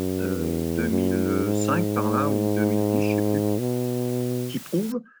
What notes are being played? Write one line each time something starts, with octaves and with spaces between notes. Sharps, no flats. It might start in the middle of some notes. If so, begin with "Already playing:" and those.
Already playing: F#2
E2
F#2
G#2
B2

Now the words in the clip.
2005 euh, par là ou 2010, je sais plus, qui prouve